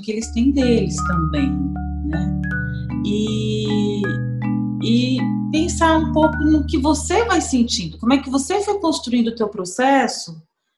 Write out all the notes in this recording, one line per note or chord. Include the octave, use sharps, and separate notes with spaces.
D2
D3 F#3 D4
D2 D#6
F6
D#6
D3 F#3 D4
D2
D3 F#3 D4
G#6
B2 F#6
G#3 B3 D4
B2
G#3 B3 D4
B2 G#6
G#3 B3 D4
B2
G#3 B3 D4
D#2
D#3 A#3 D4
F6
D#2 F#6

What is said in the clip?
que eles têm deles também, né? E, e pensar um pouco no que você vai sentindo, como é que você foi construindo o teu processo,